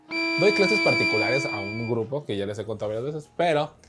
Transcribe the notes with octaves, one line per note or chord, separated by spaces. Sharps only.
E4 D7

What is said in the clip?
Doy clases particulares a un grupo que ya les he contado varias veces, pero